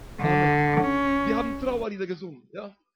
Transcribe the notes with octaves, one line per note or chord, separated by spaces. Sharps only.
D3
C#4